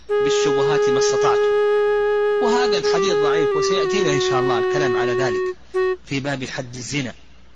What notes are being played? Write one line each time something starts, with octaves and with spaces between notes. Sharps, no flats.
G#4
G#4
G4
G#4
G4
F#4
F#4